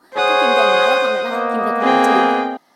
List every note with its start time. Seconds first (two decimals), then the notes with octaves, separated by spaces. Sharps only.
0.16 G#4 C5 C#5 F#5 D#6
1.30 A#3 B3 D#5
1.82 C4 G#4 G5